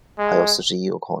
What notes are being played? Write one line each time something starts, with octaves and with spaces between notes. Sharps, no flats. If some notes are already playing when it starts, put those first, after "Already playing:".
G#3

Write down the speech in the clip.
还有四十一个空。